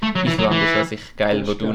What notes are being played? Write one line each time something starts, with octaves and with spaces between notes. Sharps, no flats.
A3
F#3
E3
F#3
E3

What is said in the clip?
Island ist an sich geil, wo ist du geil.